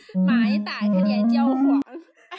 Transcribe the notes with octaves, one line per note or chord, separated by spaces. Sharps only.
F#3
A#3
G#3
G#3
F#3
G#3
G#3
A#3
C4
C#4